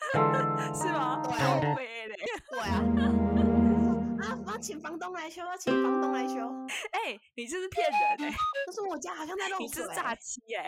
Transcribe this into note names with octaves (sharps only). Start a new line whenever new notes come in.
D3 E3 G#3 F4 A4 F5
D#4
C#3 C4
D3 A5 A#5
E2 G3 G#3 A#3
C4 G4
F5
G#5
D4
D#6
C#5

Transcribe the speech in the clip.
是吗？对啊，靠背嘞，对啊。他说啊，我要请房东来修，要请房东来修。哎，你这是骗人哎！可是我家好像在漏水，你是诈欺哎！